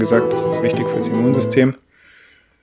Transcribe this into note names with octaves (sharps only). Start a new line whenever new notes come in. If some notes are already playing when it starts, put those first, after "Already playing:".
Already playing: E3
F#4 A4
B3
G4 B4
E3
B4 D#5
E3 G4 B4
F#4 A4
B3
G4 B4
A2
A4 C5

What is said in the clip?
gesagt, das ist wichtig fürs Immunsystem.